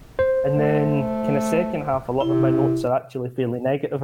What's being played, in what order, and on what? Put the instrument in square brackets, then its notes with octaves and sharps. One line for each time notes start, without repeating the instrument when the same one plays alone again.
[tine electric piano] C5
[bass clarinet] A3
[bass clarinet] C3 [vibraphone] E4